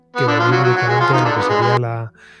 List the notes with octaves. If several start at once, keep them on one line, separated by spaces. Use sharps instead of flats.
B3
D3 D4
F3 F4
F#3 F#4
F#3 F#4
F#3 F#4
G#3 G#4
F3 F4
D#3 D#4
D3 D4
B3
G#3
G#3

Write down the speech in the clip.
que vayáis directamente a lo que sería la